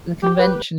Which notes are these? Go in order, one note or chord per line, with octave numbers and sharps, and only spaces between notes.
G4
B4